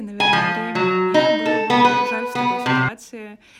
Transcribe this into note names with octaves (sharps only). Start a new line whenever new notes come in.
G#5
F3
F#3
D#4
A4
B3
B4
B3
C3